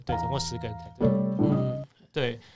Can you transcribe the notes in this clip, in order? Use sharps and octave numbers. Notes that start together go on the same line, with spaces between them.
E2 F5 A#5
C3 G3 A3 A#3 A4 C#5
A#1 A2 G3
D#5